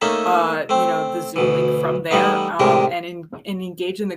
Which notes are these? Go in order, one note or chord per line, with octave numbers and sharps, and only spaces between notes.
A3 A#3 C#4 D#4 A4 E5
A3 C4
D2 B2 E3
E3 G3 A3 B3 D#4
A2 C3 G#3 D4 G4 A#4